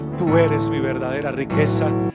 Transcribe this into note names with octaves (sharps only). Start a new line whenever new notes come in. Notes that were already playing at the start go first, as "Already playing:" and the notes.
Already playing: D2 D3 E4
A1 A2 A3
B1 A2 F#3